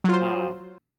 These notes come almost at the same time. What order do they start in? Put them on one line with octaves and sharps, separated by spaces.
F#3 F4 C5